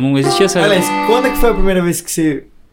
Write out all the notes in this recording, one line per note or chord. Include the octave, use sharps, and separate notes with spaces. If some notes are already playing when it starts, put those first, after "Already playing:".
F4 G4
G3 B3 D4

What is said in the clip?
Não existia essa. Aliás, quando é que foi a primeira vez que você,